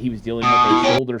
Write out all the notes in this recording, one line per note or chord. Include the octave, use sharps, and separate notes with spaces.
B2 D#6
E4
A#2 G4 C#5